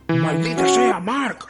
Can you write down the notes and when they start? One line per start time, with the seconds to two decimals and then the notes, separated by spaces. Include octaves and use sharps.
0.09 E3
0.34 E3
0.58 C#4 F#4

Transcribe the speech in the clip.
¡Maldita sea, Mark!